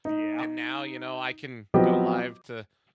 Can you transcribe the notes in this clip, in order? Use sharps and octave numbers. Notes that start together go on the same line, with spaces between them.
D#4
F3 F#3 B3 C4 G4 D#5